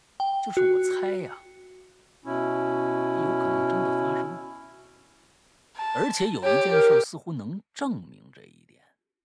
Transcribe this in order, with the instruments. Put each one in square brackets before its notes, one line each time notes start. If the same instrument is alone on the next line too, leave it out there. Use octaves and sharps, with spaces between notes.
[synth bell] G5
F#4
[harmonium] B2 C#4 E4
[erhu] A5
[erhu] G4 [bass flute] C#5
[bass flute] A#4